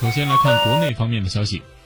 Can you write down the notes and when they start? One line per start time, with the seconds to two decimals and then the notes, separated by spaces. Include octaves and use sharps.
0.03 F#5
0.29 C#6
0.45 D5 A#5 F#6